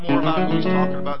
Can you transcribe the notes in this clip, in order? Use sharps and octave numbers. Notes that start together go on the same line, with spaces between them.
C#3 D#4
D#3
D#4
F#3
E3 A3
C#3 F#3
F#2